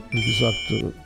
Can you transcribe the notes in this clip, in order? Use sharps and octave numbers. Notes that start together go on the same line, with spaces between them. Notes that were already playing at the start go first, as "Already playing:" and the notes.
C#7 D7 F#7 G7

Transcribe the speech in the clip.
wie gesagt, äh,